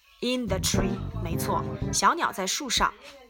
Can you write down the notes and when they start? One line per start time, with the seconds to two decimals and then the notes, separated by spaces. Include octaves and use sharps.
0.48 G1 E2
0.74 B2 G3 A#3
0.98 F#1
1.14 A1
1.30 D2 G#2 C3
1.82 D1 C2 C#3 G3